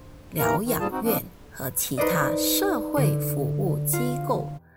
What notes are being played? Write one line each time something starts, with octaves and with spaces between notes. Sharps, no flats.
D#2 E3 A#3 A#4 A#5
D#3
D#2 G#2 G3 F4 G#4 A5
C4 D#4 F#4
F3 A#3 C4 D4
D#4 B4 C5 D5 D#5
D3
F4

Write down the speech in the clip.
疗养院和其他社会服务机构